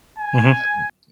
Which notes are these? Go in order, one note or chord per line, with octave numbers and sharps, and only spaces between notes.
G#5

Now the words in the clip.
Mhm.